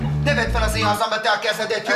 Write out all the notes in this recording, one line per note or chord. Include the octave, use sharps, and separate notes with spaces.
D2
A#1
G#2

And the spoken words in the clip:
Ne vedd fel az én hazamba te a kezedet, jó?